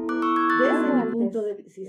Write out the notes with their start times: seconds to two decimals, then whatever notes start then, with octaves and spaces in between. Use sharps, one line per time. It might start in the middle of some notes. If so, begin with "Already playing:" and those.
Already playing: B3 E4 A4
0.09 D6 F#6
0.22 C#6 E6
0.36 E6 G#6
0.50 F#6 A6
0.64 B3 F#4 A4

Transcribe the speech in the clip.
Desde mi punto de vista.